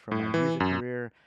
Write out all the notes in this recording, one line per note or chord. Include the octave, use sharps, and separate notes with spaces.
A2
E3
F#2